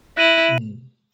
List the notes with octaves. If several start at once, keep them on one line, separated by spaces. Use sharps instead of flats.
E4 F#6 A#6 D#7 F#7